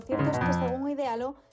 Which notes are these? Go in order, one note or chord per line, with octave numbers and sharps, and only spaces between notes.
G#2
C#3
G#2
B2
F2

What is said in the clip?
cierto es que según Idealo,